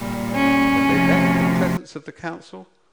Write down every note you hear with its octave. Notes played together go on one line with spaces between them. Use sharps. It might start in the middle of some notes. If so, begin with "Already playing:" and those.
Already playing: A#2 G3
C#4
D2 C3 F3